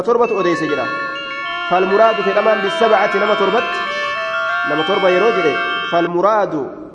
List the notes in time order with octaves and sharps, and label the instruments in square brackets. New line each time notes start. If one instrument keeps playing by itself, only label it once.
[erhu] C#5 [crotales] E7
[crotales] C#6
A6
F6
A6
A6
F7
C#7
[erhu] F4 [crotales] G7
[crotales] F6
[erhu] E4 [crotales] E7
[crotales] A6
[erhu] F4 [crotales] F7
[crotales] E6
[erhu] G4 [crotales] D7
[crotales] G6
[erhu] E4 [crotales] G7
[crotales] C#6
[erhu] F4 [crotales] C#7
[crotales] F6
[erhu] E4 [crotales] G7
[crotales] D6
[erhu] F4 [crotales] E7
[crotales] A6
[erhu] D5 [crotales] C#7
[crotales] C#6
[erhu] E5 [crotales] A6
[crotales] F6
[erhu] F5 [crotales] G6
[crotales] G6
[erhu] G5 [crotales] G7
[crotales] C#7
[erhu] F5 [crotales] E7
[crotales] D6
C#7
G6
G7
F6